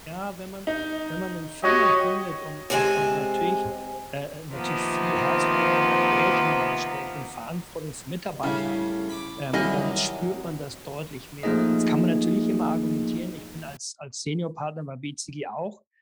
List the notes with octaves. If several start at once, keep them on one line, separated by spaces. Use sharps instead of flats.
D#4
F#4 G4 C#5 D#5
C3 G#3 C4 D#5 G#5 A5
C3 D#3 F3 A#3 B3
A2 C#3 G3
B5 D6
C3 D#3 E3 F#3 G3 E4 D#5
F3 A3 A#3 D#4 G#4 D#5